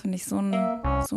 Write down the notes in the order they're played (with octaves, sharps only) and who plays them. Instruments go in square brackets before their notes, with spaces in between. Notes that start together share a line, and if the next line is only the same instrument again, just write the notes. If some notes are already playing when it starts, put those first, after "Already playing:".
[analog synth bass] A#3 [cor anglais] E5
[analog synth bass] C2 [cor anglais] C#4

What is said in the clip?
finde ich, so einen so